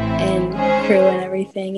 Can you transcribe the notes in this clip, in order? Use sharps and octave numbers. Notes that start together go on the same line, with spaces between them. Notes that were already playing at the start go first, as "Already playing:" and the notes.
Already playing: A1 A2 E3 C4 E4
D#3 G#3 C#4 G#4 C5